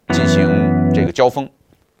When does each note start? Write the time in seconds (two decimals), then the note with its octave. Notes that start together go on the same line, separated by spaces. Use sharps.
0.10 F#2 E3 B3